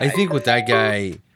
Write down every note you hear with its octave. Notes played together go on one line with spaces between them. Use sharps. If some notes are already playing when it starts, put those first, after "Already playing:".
F#4
D5
F#5
G4